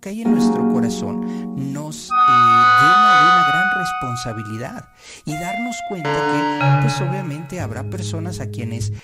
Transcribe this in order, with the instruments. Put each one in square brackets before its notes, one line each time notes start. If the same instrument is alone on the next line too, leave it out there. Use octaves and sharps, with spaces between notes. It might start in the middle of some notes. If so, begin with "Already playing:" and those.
[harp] F#3 G3 A#3 C#4 D#4 G#4
[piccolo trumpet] F#5 [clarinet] D#6
[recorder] F5
[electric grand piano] D3 [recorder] A#5
[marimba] C#3 [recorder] G#5
[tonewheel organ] G#2